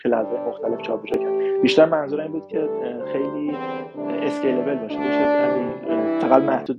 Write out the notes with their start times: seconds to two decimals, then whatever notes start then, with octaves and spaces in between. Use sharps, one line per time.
0.12 G1 G2 G3 D4
0.60 C2 C3 E3 A3 A4
1.08 A1 A2 A3 G4
1.56 D2 C3 G3
2.04 G2 G3
2.51 G2 E3 A3 A4
2.98 D2 C3 G3 C5
3.47 E2 D3 G3 C4
3.94 C2 C3 E3 A3 D4
4.43 E2 C3 A3
4.89 D2 D3 A3 D4
5.38 D2 C3 E3 G3
5.85 G2 E3 G3 E4
6.33 D2 D3 A3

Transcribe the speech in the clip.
cloud های مختلف جابجا کرد. بیشتر منظور این بود که خیلی scalable باشه. بشه اگه فقط محدود